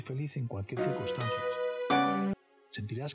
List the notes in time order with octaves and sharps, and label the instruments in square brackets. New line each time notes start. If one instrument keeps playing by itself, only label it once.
[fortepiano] F#3 D#4 F4 [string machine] B4
[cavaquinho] D#5
[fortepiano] C#3 C#4 [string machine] G3 [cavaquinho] D5 F#5 D6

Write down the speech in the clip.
feliz en cualquier circunstancia. Sentirás